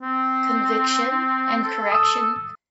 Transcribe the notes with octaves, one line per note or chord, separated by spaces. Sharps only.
C4
A4
D#6 E6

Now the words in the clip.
Conviction and correction,